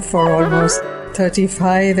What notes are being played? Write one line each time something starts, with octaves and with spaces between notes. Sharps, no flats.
B5
C#5
E4
G#4
F#4
A4
C#5